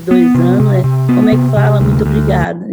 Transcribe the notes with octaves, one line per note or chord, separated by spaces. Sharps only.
B3
C3
C3
C3
B3
C3
C3
D2
D2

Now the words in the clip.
dois anos, é, como é que fala? Muito obrigada.